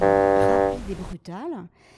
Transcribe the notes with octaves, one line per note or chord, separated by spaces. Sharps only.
G2